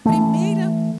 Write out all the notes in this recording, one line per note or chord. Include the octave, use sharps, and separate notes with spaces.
E3 A3